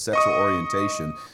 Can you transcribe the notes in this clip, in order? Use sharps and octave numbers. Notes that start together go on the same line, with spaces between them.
D#5 C#6 D#6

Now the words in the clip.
sexual orientation,